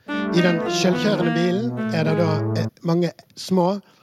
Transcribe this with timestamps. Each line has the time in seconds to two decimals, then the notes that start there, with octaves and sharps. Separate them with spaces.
0.09 G3 A3 D4
0.37 A3 B3 D#4
0.64 E3 F#3 F4
0.93 D#3 F3 B3
1.21 A#3
1.50 B2
1.78 A#2 A3
2.06 A2 G#3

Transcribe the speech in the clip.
I den selvkjørende bilen er det da eh, mange små